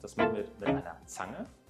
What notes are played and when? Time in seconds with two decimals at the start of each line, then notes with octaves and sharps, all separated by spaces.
0.19 A#3 E4 F4 A4 A5
0.66 C#3 D4 D#4